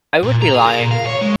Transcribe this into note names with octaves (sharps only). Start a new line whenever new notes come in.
A#2
A#5
G#4
A#4
A#2
F5
C#5
G#3